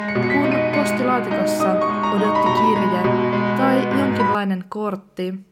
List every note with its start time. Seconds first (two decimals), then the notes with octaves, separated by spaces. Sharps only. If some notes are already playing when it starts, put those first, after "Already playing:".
Already playing: G#3 A#6
0.08 C#7
0.15 B2
0.23 C#7
0.30 B6
0.44 D#4
0.52 D#7
0.73 G#3 C#7
1.02 G#3
1.31 D#4
1.60 D#4 D#6
1.81 C#6
1.89 G#3
2.03 A#5
2.18 D#4
2.25 C#6
2.35 B5
2.46 B2 A#5
2.57 B5
2.76 G#3
3.04 B2
3.33 G#3
3.62 B3
3.91 G#2
4.20 B5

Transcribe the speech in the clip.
kun postilaatikossa odotti kirje tai jonkinlainen kortti